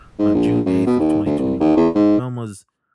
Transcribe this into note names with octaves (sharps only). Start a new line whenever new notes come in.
G#2
A#1
F#2
B2
D#2
D2
C2
D#2
E2
G#2